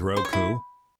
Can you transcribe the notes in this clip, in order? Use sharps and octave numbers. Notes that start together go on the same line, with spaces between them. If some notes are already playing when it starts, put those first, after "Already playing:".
C5
C#5
E4